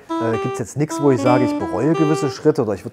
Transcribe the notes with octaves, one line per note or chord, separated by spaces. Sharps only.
E4
G4
E4
C#4
D4
E4
G4